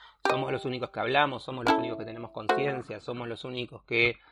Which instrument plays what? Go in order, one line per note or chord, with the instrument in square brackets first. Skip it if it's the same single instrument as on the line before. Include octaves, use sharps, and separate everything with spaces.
[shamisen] G4 D#5
C#4 E4 A4
A3 F#4 C5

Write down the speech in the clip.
Somos los únicos que hablamos, somos los únicos que tenemos conciencia, somos los únicos que